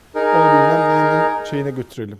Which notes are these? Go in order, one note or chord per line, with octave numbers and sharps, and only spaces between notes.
D#4 G#4 A#4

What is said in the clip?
Onu bilmem neyin şeyine götürelim.